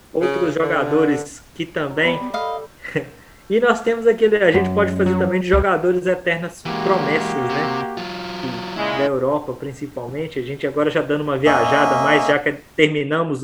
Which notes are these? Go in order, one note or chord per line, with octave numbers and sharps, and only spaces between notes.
C#3
D3
F#3
G3 B3 B5
B3
A4 D#5 F5
F#2
F#3
C#2
E3 G#3 A#3 F#4 G4
C3
F#3 F4
A#2 C#3 G#3 E4
A#3 C#4 D#5 E5